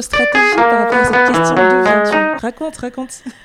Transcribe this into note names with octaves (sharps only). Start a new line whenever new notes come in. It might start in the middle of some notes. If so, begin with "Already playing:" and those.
D5
G#4
A#3
B3
B3
E3
F#3
G#3
D#4